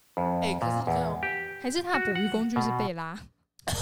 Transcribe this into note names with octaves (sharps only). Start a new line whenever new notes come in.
F2
A#2
E2
G4
F#4
F#5
B2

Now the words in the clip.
哎、可是你看哦，还是他的捕鱼工具是贝拉，